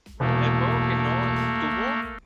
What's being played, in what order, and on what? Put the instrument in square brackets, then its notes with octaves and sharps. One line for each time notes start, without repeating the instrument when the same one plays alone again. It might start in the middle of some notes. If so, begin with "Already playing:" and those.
[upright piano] E1 [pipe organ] A3 A#3